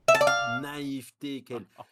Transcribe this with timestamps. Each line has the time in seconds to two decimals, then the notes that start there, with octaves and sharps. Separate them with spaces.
0.08 E5
0.15 A5
0.21 D5
0.27 F5